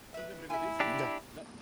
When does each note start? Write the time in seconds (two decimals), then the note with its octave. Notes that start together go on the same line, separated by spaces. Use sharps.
0.14 B4 E5
0.50 E4 E5 G#5
0.80 D4 G4